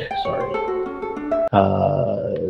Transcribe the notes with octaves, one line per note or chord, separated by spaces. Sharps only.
G5
C#5
C5
A4
F#4
C#4
A4
D4
E5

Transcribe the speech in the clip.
sorry uh